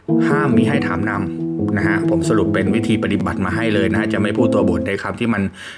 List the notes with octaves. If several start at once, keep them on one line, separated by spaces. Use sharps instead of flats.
E3 A#3
E3 G#3
G#2 A3
E3 B3
E3
E3
E3
G#2
E3
E3
E3
G#2
A2 B3
A2
A2
A2
E3
A2
A2
A2
A2 C4
A2